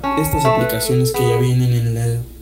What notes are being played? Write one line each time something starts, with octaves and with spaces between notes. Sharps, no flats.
C#4 A5
A5
A3
B4
A4
B3 G#4